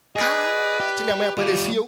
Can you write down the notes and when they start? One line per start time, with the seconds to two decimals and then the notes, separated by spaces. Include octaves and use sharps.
0.16 G#4 B4 D5 D#5
0.80 G4
1.38 G3 F4 G4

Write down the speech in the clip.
Cate! Minha mãe aparecia, eu...